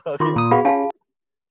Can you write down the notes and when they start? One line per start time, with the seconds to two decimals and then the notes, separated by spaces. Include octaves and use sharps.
0.20 D#3 F4 C6 D6
0.36 A#2 D#6
0.51 B3 F#4 G#4 F5 B5
0.65 C#4 F5 G#5 A5